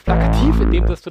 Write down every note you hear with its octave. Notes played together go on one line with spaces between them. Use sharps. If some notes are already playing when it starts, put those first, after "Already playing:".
A1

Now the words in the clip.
plakativ, indem dass du